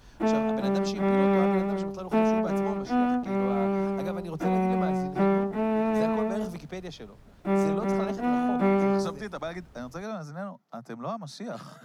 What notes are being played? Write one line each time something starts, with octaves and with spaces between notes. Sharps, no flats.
A3
G3
G3
A3
G3
B3
G3
F#3
G3
A3
G3
G3
B3
G3